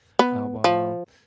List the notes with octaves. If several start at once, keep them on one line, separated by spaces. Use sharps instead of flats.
B3
F3